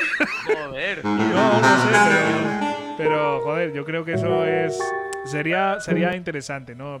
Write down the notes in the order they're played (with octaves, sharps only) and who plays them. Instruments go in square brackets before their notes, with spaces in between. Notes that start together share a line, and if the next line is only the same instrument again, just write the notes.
[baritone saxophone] G#2
A2
C3
A#2
C3
B2
G#3
G3
A2
G#3
D4
[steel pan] A#4
[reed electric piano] A2 G3 F#4 C#5 E5
F#4 A#4 E5 F#5
G4 G5 C#6 A6
D#5 F#6
F3 F#3 F4 G#4 C5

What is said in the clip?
Joder, tío. No, no sé, pero. Dios. Pero, joder, yo creo que eso es. Sería, sería interesante, ¿no?